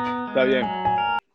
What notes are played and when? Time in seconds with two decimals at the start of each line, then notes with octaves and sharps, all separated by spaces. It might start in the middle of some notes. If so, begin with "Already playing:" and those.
Already playing: B3 A#5
0.27 G#3
0.62 F#3 G#5
0.85 G#5
0.98 A#4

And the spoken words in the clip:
está bien.